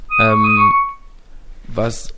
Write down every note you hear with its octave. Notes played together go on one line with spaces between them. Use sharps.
D#6
C#6
D#6
C#6
C#6